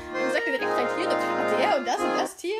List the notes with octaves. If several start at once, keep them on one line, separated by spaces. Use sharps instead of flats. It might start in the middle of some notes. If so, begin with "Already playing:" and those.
Already playing: D#3 A#3 F4
C5 C6
A#4 A#5
A#2 G#3 C4 D#4 G#4 G#5
F4 F5
F4 F5
D#3 C4 F4 G#4 G#5